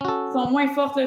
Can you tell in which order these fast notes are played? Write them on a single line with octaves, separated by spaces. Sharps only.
C#4 F#4 A4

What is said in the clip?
sont moins fortes.